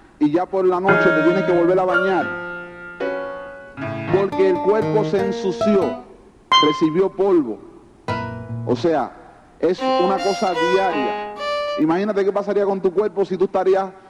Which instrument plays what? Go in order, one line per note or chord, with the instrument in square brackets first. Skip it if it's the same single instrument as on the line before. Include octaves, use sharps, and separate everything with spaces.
[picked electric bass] E3 F#3 [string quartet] D#4 [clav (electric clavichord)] F4 G#4 [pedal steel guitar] C#5 F6 G6
[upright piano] C#5 D5 F6
F3
[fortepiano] C#4 F#4 B4
[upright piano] A2 C#3
[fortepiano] D#2 F4
[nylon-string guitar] D4
D4
D#3
A#3
E5
B3
[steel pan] C6
[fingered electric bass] A#1 F#2 A#3 [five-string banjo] E3 A#4 B4
[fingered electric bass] A#2
[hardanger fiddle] C4
F5
B4
G#3
D5